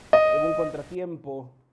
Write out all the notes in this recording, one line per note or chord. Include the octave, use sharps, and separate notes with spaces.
D#5